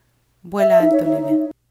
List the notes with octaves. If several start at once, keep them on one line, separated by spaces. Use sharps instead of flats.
E5
E5
D#4
C#5
D#4